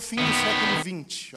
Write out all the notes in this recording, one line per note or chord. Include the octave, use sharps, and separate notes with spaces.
D#3 B3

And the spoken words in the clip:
fim do século 20,